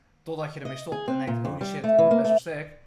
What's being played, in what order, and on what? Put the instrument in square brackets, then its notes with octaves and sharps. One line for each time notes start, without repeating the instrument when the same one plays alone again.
[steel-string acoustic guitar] D#5
G#4
C4
A#2
F2
G3
A3
E3
A#3
A3